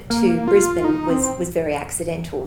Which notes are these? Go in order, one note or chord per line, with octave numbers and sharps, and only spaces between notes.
A#3
F4
D#4
C4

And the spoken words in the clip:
to Brisbane was, was very accidental.